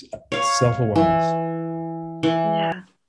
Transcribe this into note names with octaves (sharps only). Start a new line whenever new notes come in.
C#5 F5
E3
E3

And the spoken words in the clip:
self-awareness. Yeah.